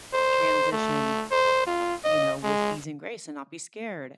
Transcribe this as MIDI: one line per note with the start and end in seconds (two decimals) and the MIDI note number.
0.14 0.72 72
0.72 1.25 57
1.31 1.64 72
1.67 1.95 65
2.04 2.33 75
2.43 2.72 56